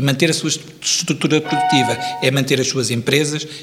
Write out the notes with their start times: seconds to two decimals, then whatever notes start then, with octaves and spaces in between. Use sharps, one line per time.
1.48 F#5 A#5